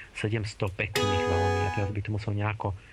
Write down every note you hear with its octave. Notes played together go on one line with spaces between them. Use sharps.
B3 G#4 G#5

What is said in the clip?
700 pekných veľmi a teraz by to musel nejako